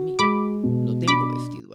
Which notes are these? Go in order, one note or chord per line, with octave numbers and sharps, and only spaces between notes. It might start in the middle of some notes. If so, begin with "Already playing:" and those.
Already playing: F#4
G#3 B5 D6
B2
D4 B5 D6